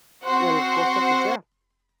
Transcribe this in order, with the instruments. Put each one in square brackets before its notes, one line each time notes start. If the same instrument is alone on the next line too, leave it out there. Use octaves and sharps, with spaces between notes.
[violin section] C4 F#4 C5 F#5